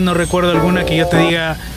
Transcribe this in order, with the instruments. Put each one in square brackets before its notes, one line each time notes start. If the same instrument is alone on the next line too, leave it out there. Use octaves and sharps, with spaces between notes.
[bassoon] A2 [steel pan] D4 A4 C#5
[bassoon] C2
F3
[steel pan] E3 C#4 F#4 [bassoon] G#3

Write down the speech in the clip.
no recuerdo alguna que yo te diga